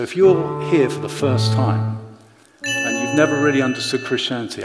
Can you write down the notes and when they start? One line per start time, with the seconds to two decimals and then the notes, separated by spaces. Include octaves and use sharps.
0.21 D3
1.19 A2
2.64 A#2 C#4 A6 E7 F#7